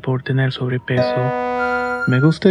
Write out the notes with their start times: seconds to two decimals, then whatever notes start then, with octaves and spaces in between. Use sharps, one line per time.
0.97 B3 D#5
1.57 F6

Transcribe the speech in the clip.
por tener sobrepeso. Me gusta